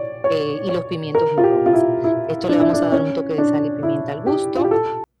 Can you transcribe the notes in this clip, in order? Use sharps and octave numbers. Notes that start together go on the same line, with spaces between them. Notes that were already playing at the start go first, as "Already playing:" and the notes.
Already playing: C#5 D5
C#5
C#5
A#4
F4
G4
F4
E4
E4
D4
E4
D4
C#4
D4
E4
G4
F4
G4
A4